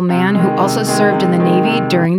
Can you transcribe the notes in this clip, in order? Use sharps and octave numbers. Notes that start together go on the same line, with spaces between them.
C3
D#3 G#3
C3
D#3 G#3
C3
D#3 G#3
C3
D#3